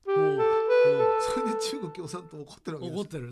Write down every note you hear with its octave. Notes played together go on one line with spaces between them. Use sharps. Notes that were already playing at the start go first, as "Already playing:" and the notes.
G4
A4
B4
A4